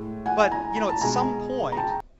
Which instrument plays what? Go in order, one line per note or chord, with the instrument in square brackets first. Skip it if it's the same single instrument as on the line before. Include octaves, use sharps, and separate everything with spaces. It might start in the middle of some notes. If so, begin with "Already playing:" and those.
Already playing: [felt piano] A2 G#3
F#5 G#5
G#5 A#5
A#5
A5
B2 G#3 G#5 A#5
A#5
G5 A5